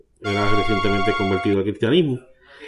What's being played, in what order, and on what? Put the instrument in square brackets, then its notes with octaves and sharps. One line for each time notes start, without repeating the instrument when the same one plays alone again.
[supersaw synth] F5 C#6